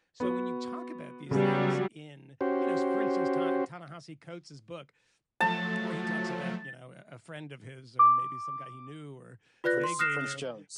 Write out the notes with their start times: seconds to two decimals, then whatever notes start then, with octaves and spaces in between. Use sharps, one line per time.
0.20 B3 F#4
1.31 C#3 F#3 G3 B3
2.41 C#4 F#4 G4 C5
5.41 F3 F#3 A3 A5
7.99 D6
9.64 F4 B4 D5 F#6 A#6
9.84 C6
9.99 D#6 F6 F#6 A#6 C7 E7